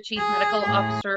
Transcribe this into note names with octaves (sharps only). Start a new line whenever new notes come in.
G#4
A2 G#4